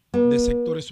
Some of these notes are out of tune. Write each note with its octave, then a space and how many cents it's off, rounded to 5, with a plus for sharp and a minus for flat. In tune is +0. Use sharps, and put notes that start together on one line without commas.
B3 -45